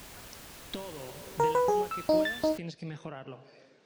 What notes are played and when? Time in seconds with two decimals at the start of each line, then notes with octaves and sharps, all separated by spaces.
1.40 A#4
1.55 B4
1.68 G#4
1.91 E6
2.09 D#4
2.25 A6
2.44 D#4